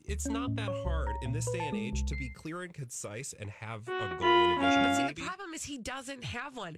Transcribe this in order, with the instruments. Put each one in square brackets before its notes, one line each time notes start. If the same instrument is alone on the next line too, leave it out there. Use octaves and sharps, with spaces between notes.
[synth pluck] D2
C#4
A2
C#5
C2
A#5
A#2
B4
A5
G#3
C2
C7
[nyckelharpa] F#4
F4 B5
C#4 F5